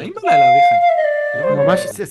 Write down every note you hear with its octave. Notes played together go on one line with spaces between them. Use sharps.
F5
F5
E5
D#5
D5
C5
C#5
D5